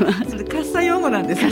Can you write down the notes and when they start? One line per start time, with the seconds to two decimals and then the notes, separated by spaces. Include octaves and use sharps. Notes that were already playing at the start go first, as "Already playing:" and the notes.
0.24 D4
0.39 F#4 A4
0.53 D4
0.68 F#4 A4
0.82 C#4 F#5
0.97 E4 A4
1.11 C#4
1.26 E4 A4